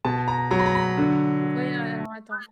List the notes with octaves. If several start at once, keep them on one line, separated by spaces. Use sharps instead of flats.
B2 A5
A#5
F#3 A#5
B5
A#5
B5
D3